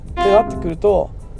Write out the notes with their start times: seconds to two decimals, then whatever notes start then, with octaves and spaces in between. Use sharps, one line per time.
0.17 C3 F4
0.32 G#3
0.47 C3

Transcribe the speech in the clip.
ってなってくると